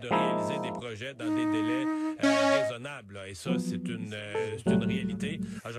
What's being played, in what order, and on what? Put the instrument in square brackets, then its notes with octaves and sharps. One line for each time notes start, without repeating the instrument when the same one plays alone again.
[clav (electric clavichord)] F3 G#3 A#3 D#4 E4
[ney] D#4
[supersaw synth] C#4 [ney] D#5
[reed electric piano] F3 F#3 B3
A4
C2 A2 F#3 G3 A3 F#6